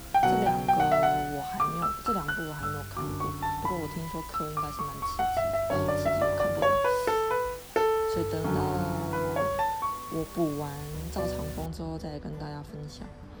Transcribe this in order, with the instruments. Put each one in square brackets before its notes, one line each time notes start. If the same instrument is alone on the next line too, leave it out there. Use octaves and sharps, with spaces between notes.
[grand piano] G5
B2 F#3 F#5
G5
G5
F#5
E5
F#5
D6
E6
E6
F#6
E6
F#2 D3 F#3 D6
C#6
A5
B5
E6
D6
C#6
C#6
F#5
E5
E5
F#2 D3 F#3 C#5
D5
E5
D5
D5
C#5
B4
A4
B4
A4
F#2 D3 F#3
B4
C#5
A5
C#6
B2 F#3 D5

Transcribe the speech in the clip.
这两个我还没有，这两部我还没有看过。不过我听说科应该是蛮刺激的啊，刺激我看不了。所以等到我补完赵长风之后再跟大家分享。